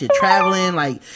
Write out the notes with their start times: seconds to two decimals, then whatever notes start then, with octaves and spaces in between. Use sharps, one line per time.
0.10 C#5
0.20 C6
0.30 A5
0.41 D6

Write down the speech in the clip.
You're traveling. Like